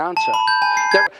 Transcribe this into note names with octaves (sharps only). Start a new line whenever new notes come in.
A5
B5
G6
G#5
C7
G#6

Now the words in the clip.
answer. There,